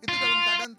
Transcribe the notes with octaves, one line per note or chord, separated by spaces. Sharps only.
F4